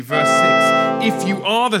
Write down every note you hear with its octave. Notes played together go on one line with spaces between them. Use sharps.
C3 E3 A3 C4 G4 E5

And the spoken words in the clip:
Verse 6 If you are the